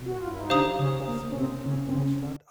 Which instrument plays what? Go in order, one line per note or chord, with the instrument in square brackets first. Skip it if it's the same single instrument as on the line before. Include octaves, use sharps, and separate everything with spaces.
[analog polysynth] F#4
F4
E4
D#4
[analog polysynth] D3 D4 [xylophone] G4 C5 F5 A#5 D#6
[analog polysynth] C#3 C#4
A#3
C#4
C3 C4
C#3 C#4
C4
C#3 C#4